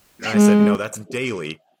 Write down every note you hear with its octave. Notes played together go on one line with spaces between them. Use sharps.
G#3